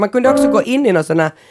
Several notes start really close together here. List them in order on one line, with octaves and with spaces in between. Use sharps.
C5 D5 C#4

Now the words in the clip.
Man kunde också gå in i någon sån här,